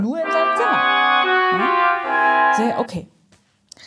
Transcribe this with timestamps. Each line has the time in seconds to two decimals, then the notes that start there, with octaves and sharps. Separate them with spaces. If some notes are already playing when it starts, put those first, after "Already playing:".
0.24 A#3 C4 E4 G4
0.58 C4 D4 F#5 G#5 C#6 D#6
1.24 F#4
1.58 F4 G4
2.05 C4 E4 A#4 C5 G#5